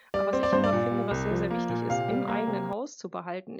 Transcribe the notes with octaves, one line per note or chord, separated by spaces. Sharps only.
G3 D5
C4
D5
G2 C5
D5
A#2
G3
C2
F3
A#3
A#2
C3 F5
G3
A#3
C3